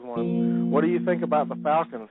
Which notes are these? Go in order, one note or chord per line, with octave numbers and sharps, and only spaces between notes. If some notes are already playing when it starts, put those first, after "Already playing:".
F3 A#3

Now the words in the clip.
one. What do you think about the Falcons